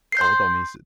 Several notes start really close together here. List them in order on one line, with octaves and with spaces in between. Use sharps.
C7 G6 C6